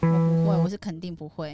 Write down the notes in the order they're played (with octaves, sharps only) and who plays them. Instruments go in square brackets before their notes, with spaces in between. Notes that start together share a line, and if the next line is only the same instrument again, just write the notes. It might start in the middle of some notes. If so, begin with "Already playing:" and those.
[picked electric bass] E3